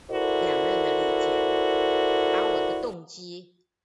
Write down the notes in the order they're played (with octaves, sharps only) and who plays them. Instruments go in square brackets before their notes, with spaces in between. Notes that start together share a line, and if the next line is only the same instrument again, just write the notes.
[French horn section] E4 F#4 A4 A#4 C5 D5